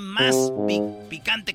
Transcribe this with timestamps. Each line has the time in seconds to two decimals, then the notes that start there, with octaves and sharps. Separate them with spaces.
0.19 C3
0.56 G#2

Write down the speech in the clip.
más pi- picante